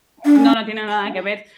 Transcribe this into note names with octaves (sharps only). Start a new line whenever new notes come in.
D4
C#4